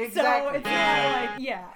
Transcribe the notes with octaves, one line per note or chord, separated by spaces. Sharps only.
G#3 A#3 C#4 G#5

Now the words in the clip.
exactly, So it's not exactly. like yeah.